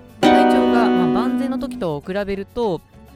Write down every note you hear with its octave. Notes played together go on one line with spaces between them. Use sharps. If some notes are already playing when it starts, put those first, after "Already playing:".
G3 B3 D#4 F#4 F#5